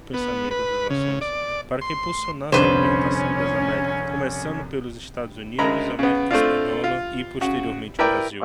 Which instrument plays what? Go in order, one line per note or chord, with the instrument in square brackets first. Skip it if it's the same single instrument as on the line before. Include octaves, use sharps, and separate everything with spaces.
[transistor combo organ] B3
B4
C#3
D5
C6
[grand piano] C2 F2 D3 [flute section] C#4 [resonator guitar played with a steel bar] B4 C5
[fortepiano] D2 C#3 G#3 A#4 A#5 B5
C#3 B3
A3 C4 D4 F4
F4
C#3 F#4
E4 A#4 B4 D5 G5